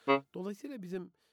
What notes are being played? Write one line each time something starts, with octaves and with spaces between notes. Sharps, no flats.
C#3